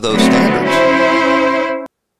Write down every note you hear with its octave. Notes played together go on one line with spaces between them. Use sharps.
D3 F#3 A3 B3 C4
C#4 E4 C5